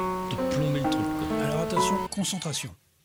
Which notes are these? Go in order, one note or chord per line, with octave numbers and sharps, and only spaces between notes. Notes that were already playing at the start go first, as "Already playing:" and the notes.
Already playing: F#3 C#6
C4
D#3
A3
F#3 B5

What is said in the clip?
de plomber le truc, quoi. Alors attention, concentration.